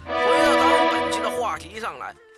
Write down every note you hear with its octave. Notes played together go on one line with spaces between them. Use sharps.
B3 E4 B4 D5